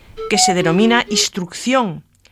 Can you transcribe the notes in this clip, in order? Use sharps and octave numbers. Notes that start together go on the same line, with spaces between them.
A4
F#5
F#4
F#4
G#4